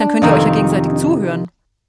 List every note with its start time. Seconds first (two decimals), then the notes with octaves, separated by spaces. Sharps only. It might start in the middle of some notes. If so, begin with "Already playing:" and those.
Already playing: D4
0.22 F2 C3 D#3 D#4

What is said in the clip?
dann könnt ihr euch ja gegenseitig zuhören.